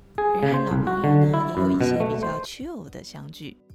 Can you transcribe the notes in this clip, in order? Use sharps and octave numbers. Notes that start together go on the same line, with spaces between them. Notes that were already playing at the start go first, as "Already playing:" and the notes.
G#4
C#3
C5
C2
F#4
D3
E4
F#2
B2
A3
C5